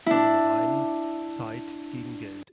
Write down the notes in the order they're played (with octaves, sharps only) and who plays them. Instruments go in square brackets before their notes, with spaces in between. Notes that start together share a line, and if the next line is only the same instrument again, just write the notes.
[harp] D4 E4